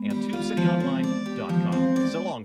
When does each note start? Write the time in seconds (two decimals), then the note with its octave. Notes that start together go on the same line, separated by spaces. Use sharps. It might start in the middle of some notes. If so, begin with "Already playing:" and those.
Already playing: G#3 B3
0.10 G3
0.33 F4
0.57 F3
0.80 C4
1.03 D5
1.26 G4
1.49 F3
1.72 C4
1.96 D5